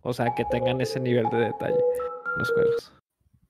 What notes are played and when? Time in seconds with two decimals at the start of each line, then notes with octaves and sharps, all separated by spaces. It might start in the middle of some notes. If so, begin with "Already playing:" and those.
0.27 G#5
0.50 C5
0.82 A4
1.25 G#5
1.70 B4
2.00 E6
2.26 F6
2.49 A#4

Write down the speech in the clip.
O sea, que tengan ese nivel de detalle en los juegos.